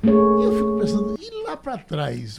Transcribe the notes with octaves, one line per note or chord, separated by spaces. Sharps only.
A3 A#3 C#4 G#4 C#5